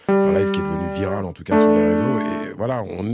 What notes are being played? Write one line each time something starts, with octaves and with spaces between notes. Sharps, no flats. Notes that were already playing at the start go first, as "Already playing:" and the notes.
G3
A3 D4